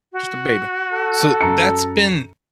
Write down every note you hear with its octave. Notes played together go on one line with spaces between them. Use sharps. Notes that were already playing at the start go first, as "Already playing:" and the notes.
F#4
A4
F#2 A#5 C#7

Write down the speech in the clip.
just a baby. So that's been